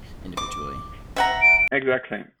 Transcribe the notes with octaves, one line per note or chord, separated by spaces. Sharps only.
D6
E5 F#5 A#5
D7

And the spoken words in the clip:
individually. Exactly.